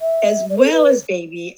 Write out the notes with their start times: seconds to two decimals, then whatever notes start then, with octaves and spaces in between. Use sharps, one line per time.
0.01 E5
0.50 D5
0.58 B4
0.65 A4
0.72 B4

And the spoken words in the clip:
as well as baby